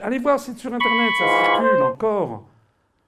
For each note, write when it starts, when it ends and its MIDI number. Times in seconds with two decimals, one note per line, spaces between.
0.80 1.54 83
0.80 1.54 85
1.19 1.59 44
1.19 1.59 52
1.19 1.59 65
1.61 1.87 72